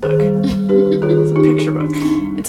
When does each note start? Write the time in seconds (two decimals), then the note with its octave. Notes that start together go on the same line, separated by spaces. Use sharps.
0.03 D#3 G#4 C5
0.20 G3
0.36 B3
0.52 G3
0.69 D4 G4 B4
0.86 D#3
1.02 D#3 F4 G#4
1.19 D#3
1.36 D#3 D#4 G4
1.53 D#3
1.58 D#4
1.69 D#3
1.80 B3 D4
1.96 D4
2.02 C4 D#4
2.18 G3